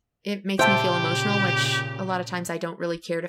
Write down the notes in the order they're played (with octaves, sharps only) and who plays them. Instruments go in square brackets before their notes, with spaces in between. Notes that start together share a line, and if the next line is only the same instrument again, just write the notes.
[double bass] A#2 C#3 [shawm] G4 [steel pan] C5 E5 A5 [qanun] G5